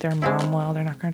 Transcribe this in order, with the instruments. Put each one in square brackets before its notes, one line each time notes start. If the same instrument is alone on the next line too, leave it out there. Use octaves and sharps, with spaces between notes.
[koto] G#3 C4 E4